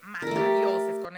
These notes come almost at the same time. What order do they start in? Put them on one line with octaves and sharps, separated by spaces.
A#4 A4 A3 G4